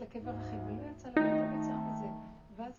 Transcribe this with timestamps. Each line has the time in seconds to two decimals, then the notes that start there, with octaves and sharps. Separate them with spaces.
0.20 D2 G#2
1.16 D#3 A3 D#4